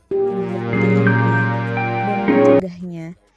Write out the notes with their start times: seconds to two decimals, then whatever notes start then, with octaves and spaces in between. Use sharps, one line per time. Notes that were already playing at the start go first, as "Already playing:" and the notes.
0.11 A#2 G4
0.73 F#3 C#4 G#4
1.07 A#5 D6 G6
1.77 G5
2.28 B3 C#4 D#4 F4 G#4 C#5